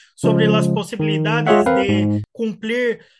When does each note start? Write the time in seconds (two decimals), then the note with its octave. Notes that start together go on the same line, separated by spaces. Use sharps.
0.24 C#3 F3 G#3
1.00 D#3
1.47 G#3 F4 G#4 C#5 E5 F#5
1.66 C4 A#4 B4 F5
1.89 G#2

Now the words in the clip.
sobre as possibilidades de cumprir